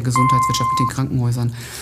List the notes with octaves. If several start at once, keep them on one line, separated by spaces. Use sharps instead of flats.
C6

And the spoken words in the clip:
Gesundheitswirtschaft, mit den Krankenhäusern